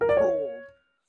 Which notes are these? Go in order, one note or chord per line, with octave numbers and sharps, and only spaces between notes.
A#4
D5
C#5